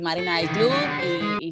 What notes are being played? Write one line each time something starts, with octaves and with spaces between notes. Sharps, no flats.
A4
D#3 E3
G3 F#4
D3
C5
G#3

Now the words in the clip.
marina del club y,